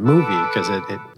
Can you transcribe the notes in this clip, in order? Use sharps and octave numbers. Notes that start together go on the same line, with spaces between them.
A4 B4 F#5 A5 D6 E6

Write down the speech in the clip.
movie because it, it